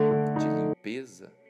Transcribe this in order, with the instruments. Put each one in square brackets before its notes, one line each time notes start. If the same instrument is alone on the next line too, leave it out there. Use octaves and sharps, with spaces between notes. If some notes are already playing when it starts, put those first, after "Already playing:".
Already playing: [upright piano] D3 [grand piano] A3
[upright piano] D3
D#4